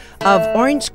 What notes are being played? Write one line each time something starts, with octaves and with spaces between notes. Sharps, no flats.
A3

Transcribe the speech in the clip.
of Orange